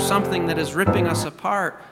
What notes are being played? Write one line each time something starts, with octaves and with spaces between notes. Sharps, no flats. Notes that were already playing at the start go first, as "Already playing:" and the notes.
Already playing: F1 F2 C3 F3 A3
A1 G#2 F3 B3 E6